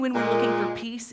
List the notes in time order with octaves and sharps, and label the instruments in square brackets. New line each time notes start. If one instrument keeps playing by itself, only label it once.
[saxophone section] A#2 G#3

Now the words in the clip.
when we're looking for peace